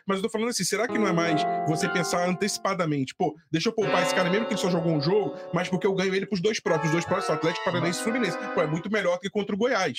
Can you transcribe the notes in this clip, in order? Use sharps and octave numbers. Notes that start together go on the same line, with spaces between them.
G#3 E4
F3 A3 E4 G4
F4 F5 F#5
D3 F#3 C4
A4 C#5 D5 G#5
F4 A#4 F#5 E6
A4 E5 A#5 B5 C#6
B3 C4 D#4 B4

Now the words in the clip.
Mas eu tô falando assim, será que não é mais você pensar antecipadamente, pô, deixa eu poupar esse cara mesmo que ele só jogou um jogo, mas porque eu ganho ele pros dois próximos. Os dois próximos são Atlético Paranaense e Fluminense. Pô, é muito melhor que contra o Goiás.